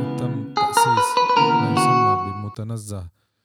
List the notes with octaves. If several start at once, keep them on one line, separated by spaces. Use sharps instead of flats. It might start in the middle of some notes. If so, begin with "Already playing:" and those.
Already playing: C#2 C#3 E3 B3
G#4
A#4
B4
B4
B4
D#2 C#3 E3 B3 A#4
F#4